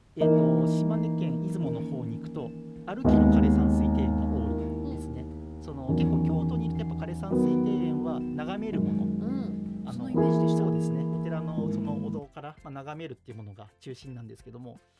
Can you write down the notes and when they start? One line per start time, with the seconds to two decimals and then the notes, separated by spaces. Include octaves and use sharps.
0.20 E3 A#3 D#4 A#4
1.62 D#3 A#3 C#4
3.04 D#2 D#3 G#3 B3 D#4
4.47 D#3 A#3 E4
5.88 E2 D#3 F#3 C#4
7.30 D#3 F#3 B3
8.72 F#2 D#3 G#3
10.14 E3 A#3 E4 G#4
11.57 G#2 D#3 A#3 E4